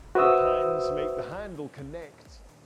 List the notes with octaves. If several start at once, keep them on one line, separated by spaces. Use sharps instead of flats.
F#4 B4 C5 E5 D#6 E6